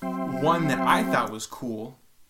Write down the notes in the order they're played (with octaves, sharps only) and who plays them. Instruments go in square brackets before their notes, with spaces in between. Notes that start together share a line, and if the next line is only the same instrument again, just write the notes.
[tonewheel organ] F#3 C4 E5 G5 C6